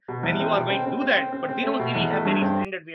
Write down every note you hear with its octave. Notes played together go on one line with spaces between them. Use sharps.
B2
E2
C4
B2
C4
C4
C4
C4
C4
C4
A3
B2
E2
A3
G2
C4